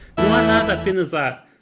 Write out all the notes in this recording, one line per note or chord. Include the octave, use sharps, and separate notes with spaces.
E2 E3 A3 E4 E5
E5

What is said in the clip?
não há nada, apenas há